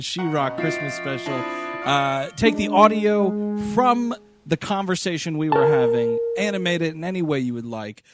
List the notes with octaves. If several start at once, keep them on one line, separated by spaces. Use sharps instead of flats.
F#5 A#5 C#6 F#6
B2 C#4 D#5 B5
F3 F4 F#4 E5 A6 C7 D7
C4 D4 E4 A5 D#6 A#6 C7 F#7
D5 F5 C#6 F6 C#7 G7
G#3 D4
A#4 A5